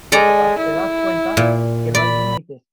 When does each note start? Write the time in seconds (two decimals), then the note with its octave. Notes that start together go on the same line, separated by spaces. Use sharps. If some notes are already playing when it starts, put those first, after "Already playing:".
0.12 G#3 A4 D5 A#5
0.58 E4
1.37 A#2
1.95 D5 B5